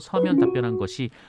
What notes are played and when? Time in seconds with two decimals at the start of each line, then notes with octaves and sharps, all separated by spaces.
0.16 B4
0.23 D#4
0.31 C#4
0.38 F4
0.45 F#4